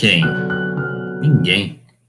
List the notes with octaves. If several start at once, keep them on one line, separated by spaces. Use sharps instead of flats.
D3 F#3 B3 F#6
F#6
D3 F#3 B3 F6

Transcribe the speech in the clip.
Quem? Ninguém.